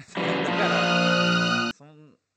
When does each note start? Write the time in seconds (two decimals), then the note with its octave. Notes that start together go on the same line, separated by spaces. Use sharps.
0.17 F#2 E3 G3
0.47 A#2 F3 D#6 F6 F#6